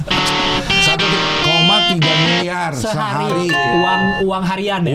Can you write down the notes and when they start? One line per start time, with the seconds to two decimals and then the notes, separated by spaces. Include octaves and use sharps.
0.11 D3 F#3
0.71 G4
1.00 D#3 G3
1.42 F4
2.03 C4 E4
2.26 A#3 C#4
3.29 C4
3.49 C#4 F4 A6 F7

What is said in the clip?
satu tuh koma tiga miliar Sehari. sehari, Uang uang harian ya.